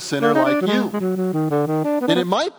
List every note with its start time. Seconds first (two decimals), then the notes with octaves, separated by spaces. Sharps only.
0.22 A#3
0.35 D#4
0.45 D4
0.61 F#3
0.67 G#3
0.93 G#3
1.00 F#3
1.17 F#3
1.33 D#3
1.50 D3
1.67 D#3
1.84 D4
2.01 B3
2.08 D4
2.15 B3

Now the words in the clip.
sinner like you. And it might